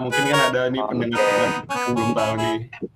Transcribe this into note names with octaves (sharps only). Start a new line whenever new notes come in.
G#4 B4
B4
A#4 C#5
B3 D#4
C#4
B3
C#4
C#4 E4
E4 G#4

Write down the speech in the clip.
Mungkin kan ada nih oh, pendengar okay. yang belum tahu nih.